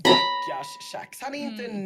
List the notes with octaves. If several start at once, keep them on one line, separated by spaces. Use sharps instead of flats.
A#5 B5